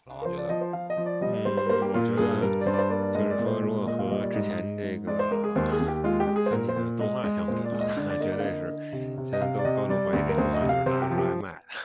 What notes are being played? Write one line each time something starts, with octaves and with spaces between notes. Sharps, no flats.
A#4
F3 C5
D5
F3 D#5
C5
F3 F5
D#5
F3
D5
G3 D#5
D#5
G3 C5
C5
A#4
A#3 C5
G4
A#2 F4
G2 G#4
G3 A#4
D5
G2 C5
D5
C5
A#3 D5
D5
G#3 D#5
D5
A#2
C5
G#3
A#2 D#5
F5
G3 D#5
D5
G#2 D#5
G#2
G#2
G#3 D5
C5
G#3 A#4
G#4
D#2 C5
G#4
D#2
G4
G#3 F4
G4
G#3
G#4
C5
A#2 A#4
C5
A#2
G#3 D#5
G#3 D#5
A#2 C5
D5
G#3
D#5
D3 D5
D5
A#3 D#5
D5
F5
D3 D#5
D3
C3
C3
D#5
C3 F5
D5
C3 D#5
G3 D5
D2
A#4
D2 C5
D#5
C3
F5
C3 C5
G4
F3
G4